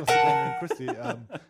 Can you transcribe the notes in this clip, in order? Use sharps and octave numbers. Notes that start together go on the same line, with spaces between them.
A#4 F#5 A5